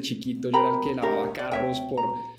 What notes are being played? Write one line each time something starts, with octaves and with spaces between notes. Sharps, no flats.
A#4 G5 A#5 B5
D4 G4 A#4
D5
C#5 E5 G5
A#5